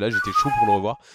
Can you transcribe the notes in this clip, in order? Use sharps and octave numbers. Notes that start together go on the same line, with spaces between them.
F#6
D6
D#6
G#5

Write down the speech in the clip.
là j'étais chaud pour le revoir.